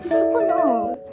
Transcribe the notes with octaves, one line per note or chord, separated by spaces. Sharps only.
E4 A4 D5 E5
E5
F5
E5
F5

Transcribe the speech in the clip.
で、そこの